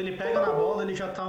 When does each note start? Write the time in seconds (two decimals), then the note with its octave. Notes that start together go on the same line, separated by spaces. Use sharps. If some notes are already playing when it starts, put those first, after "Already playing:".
0.25 A#4
0.36 D5
0.47 A4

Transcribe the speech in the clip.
ele pega na bola, ele já tá